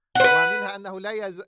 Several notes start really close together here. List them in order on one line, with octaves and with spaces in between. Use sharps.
F#5 C5 B4